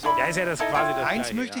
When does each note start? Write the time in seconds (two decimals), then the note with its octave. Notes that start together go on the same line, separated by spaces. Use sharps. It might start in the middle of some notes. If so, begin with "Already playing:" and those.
0.03 D4 E4 B5
0.59 D#4 E4 A4 D#5
0.74 E4 F4 C#5 G5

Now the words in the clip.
So. Ja, ist ja das quasi das Eins Gleiche, möchte ja.